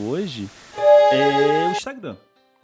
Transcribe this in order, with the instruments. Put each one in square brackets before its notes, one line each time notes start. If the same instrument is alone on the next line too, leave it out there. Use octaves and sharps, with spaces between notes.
[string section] G#4 [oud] D5